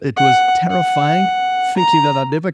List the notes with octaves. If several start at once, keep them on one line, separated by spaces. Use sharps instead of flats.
F#5
F#5
A#5